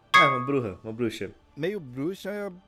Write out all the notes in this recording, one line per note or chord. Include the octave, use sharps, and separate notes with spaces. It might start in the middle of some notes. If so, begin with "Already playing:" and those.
C#6 D#6 G#6 C7 C#7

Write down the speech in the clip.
Ah, uma bruxa, uma bruxa. Meio bruxa,